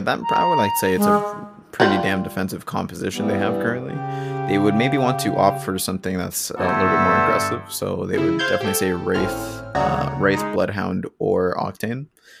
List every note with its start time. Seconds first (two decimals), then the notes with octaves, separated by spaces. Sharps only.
0.23 A#5
0.96 G#3
1.80 G3 F4
3.13 G2 E3 G3 B3
3.87 C#3 G4
6.57 G2 D3 B3 F#4 A4 E5
8.14 C#3 E4
8.39 C5 F5 G6 G#6
8.61 G4 A4
9.14 G#1 A2 C4 C#4 F6
9.75 D2 C#3 F#4 C#5 D5 A#5
10.34 G#3 D#4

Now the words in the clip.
that I would like to say it's a pretty damn defensive composition they have currently, they would maybe want to opt for something that's a little bit more aggressive. So they would definitely say Wraith, uh Wraith, Bloodhound, or Octane.